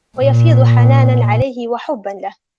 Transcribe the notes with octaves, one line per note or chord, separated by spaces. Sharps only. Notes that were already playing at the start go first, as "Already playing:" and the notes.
A#2